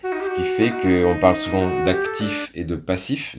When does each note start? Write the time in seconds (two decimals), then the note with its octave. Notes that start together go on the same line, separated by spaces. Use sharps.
0.03 F#4
0.12 D#4
0.20 G4
0.27 F#4
0.62 D#4
0.72 F#4
0.87 D#4
1.01 D#4
1.61 F#4
1.91 G4
2.05 A4
2.21 D4